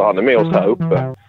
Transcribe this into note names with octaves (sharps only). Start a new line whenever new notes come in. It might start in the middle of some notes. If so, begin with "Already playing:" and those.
Already playing: E3
E3
F#3
E3
C3